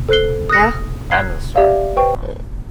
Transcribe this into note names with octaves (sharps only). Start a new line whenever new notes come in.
A4 C5 F#6 C7 G7
D#6 F#6 A#6 C#7
F#6 G#6 C7
G4 D5 E5 F5
B4 C5 G5 C#6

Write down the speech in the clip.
没了。，end of story。嗯，